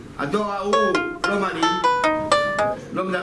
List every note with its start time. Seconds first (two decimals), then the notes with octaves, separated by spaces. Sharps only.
0.73 C#5
0.95 F4
1.24 F4
1.63 A4
1.84 B4
2.04 D#4
2.32 D5
2.59 G#3